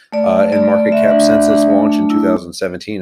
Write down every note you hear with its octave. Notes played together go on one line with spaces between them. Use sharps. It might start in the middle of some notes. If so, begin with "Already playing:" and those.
A3 D5
A3
A3 D5
A3
A3 E5
D4
D4
D4
A3
A3
E4